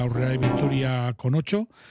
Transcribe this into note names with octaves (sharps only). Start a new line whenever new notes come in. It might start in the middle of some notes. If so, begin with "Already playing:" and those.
D#2
C#2 B2 G3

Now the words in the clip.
Aurrera de Victoria con 8,